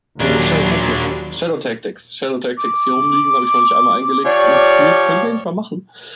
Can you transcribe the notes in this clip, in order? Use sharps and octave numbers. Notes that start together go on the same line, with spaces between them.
D#2 A#2 F#3 D4
D6
F3 G4 C#5 D5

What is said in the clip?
Äh, Shadow Tactics. Shadow Tactics. Shadow Tactics hier rumliegen, habe ich noch nicht einmal eingelegt und gespielt. Könnte ich eigentlich mal machen.